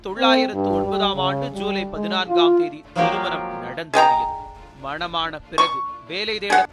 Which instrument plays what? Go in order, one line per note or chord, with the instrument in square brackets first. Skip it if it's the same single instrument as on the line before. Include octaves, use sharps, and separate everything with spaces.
[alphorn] C4
G2
G3
C#3
G3
G#3
F4
[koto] F3 F#3 G#3 A#3 F4 G4
[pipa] G#4 D#5 G5 A#5
C#6
G#4 F#5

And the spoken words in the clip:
தொள்ளாயிரத்து ஒன்பதாம் ஆண்டு ஜூலை பதினான்காம் தேதி திருமணம் நடந்தேறியது. மணமான பிறகு வேலை தேடத்